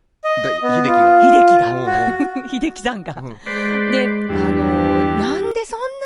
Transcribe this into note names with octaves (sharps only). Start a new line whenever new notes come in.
D#5
B3
F4
F#4
G#3 B4 C5 D5
E2 G2 G4